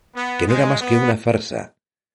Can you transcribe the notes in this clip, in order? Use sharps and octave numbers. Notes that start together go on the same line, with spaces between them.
B3
G#3
B3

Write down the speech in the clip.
que no era más que una farsa,